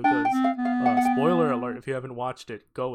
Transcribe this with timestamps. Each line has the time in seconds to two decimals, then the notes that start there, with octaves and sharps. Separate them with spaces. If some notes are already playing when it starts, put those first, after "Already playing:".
0.04 D4 G5
0.25 G5
0.31 C4
0.44 F5
0.58 B3
0.65 F5
0.86 F#5
0.97 F#5
1.05 G5